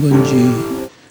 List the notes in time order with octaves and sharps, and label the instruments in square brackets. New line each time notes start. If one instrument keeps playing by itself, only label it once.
[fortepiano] A1 G2 D3 [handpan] G4
[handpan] G4
E4
C4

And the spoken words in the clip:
건지